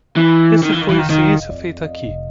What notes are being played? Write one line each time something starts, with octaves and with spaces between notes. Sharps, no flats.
E3
D#3
E3
D#3
E3
D#3
D#3